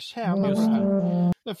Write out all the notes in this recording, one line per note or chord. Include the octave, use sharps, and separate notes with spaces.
F3
G3
A3
G3
F3